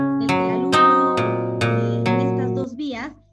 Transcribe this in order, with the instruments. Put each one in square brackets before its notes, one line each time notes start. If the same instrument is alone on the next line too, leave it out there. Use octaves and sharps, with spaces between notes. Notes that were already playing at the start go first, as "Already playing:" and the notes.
Already playing: [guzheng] C#3 C#4
F#3
C4 D#4
A#2
A#2
F#3